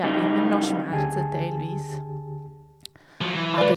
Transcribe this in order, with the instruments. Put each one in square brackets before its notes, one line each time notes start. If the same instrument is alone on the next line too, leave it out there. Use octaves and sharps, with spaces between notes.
[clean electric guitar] F#2 C#3 G3 D#4
[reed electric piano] D2 D3 G4 G#4 G#5 A5
[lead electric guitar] F3 F#3
E3
[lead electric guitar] G#3 F4 [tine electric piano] B4 D5